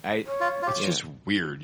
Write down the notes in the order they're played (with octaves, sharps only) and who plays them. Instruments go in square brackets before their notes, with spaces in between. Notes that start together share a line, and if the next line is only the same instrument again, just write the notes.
[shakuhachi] C#5
[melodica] F4
F4
[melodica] G4 [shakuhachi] C#5